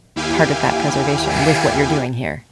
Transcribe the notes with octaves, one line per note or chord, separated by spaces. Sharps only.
D#2 E4 G4 F5 G5 G#5